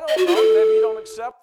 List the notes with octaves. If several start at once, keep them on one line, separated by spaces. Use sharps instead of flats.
D#5
F#4
F4
A4